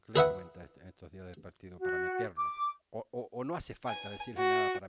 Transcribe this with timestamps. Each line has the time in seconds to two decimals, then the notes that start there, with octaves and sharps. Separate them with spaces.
0.16 G#4 B4 E5 F#5
1.79 F#4
2.36 D6
3.89 G#5
4.37 F#4